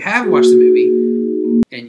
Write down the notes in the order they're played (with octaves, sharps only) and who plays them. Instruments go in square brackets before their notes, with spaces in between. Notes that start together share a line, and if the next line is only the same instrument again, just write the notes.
[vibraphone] A#3 F#4 G#4
D#4 F#4
A#3
D#4 F#4
A#3